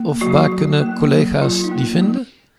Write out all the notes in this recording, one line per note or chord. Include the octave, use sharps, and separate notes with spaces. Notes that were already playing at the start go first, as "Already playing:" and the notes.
Already playing: A#3
F#3 F#4
F#3
A#3
F#3
F#3 F4
D#4
A#3
F#3